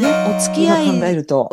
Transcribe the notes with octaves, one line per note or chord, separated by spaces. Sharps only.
F#3 D#4 F4 A#4 F5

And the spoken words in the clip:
ね。お付き合い考えると。